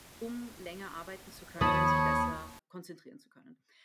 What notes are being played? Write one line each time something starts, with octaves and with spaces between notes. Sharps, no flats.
D#2 D#3 F3 C#5 A5 B5 D#6